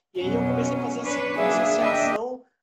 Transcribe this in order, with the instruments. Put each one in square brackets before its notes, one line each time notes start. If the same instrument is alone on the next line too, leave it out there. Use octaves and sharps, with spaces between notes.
[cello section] F2 B2 F#3 [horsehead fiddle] C#4
[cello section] D4 B4 C#5
[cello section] F#3 A#3 D4 [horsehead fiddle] G#4 E5
[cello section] D#2 D4 E5 [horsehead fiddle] D#5 G5